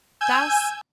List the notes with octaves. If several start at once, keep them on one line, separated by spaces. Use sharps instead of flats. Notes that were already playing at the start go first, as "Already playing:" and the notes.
G#5 E6 G6 G#6